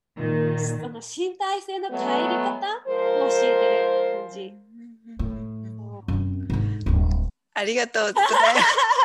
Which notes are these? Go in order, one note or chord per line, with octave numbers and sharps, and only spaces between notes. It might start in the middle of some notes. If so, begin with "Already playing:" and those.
A#2 D#3
F#3 G#3 A3 B3
F3 G#3 A#4 C5
A2
F#2 C4
G#2 D3
D1 G2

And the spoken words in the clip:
その身体性の帰り方を教えてる感じ。ありがとうございます。